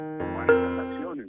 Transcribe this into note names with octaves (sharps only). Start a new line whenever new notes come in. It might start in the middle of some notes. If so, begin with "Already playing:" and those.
Already playing: D#3
F2
C4 A#4